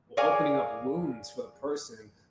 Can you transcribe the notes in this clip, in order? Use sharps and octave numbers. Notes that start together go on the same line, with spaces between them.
G#4 A#4 C#5 D5 F5 G#5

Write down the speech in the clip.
opening up wounds for the person